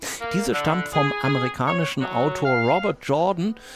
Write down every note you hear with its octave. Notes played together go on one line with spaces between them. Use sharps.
A#3
D3
G#4
G#4
C#5
F#3
F5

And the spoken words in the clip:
Diese stammt vom amerikanischen Autor Robert Jordan